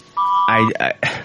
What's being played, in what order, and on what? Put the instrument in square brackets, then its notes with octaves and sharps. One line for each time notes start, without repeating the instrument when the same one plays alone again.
[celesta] B5 D6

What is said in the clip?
I, I,